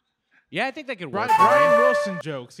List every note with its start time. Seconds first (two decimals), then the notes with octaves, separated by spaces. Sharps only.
1.29 A5
1.39 C#6
1.49 D5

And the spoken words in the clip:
Yeah, I think that could Bri- work for Brian me. Wilson jokes.